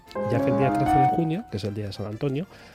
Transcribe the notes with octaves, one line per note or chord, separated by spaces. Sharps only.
G#3 C5
C#3
C#5
G#3
F5
D#4
D#4 F#5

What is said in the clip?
ya que el día 13 de junio, que es el día de San Antonio,